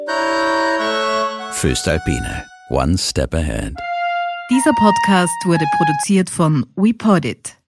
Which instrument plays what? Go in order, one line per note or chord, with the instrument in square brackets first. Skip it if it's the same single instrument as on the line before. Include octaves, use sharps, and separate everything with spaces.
[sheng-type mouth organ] E4 C#5 A#5 F#6 G6
A3 C#5 E5 C#6 F#6
F#5
[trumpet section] F5
A#5
G#5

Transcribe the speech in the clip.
Föstalpine. One Step Ahead. Dieser Podcast wurde produziert von WePodit.